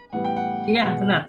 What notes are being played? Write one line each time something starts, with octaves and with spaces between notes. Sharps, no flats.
A2 E3 G3 B3 F#5
G5
F#5
B2 G#3 B3 F#5